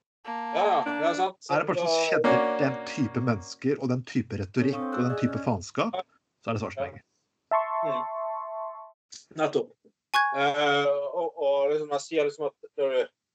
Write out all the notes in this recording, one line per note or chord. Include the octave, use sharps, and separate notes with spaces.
A#3 A5
D4
A#3 C#4 D4 F#4
D4 A4 C#5
C4 F5 C#6 D#6
G#4 E6 F#6
G#4 D5 D#5
C#4
E5 A5 C6 C#6
G#5 C#6 F#6 G#6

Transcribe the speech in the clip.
ja, ja, ja, sant. Er det bare som kjenner den type mennesker og den type retorikk og den type faenskap, så er det Schwarzenegger. Nettopp. Uh, og, og liksom, jeg sier liksom at når du